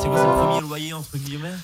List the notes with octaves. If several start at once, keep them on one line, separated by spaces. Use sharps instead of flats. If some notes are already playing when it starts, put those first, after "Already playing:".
Already playing: C3 G3
B4
F4
C4